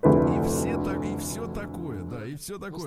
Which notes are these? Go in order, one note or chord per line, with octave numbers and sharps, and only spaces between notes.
F1 D2 E4 B4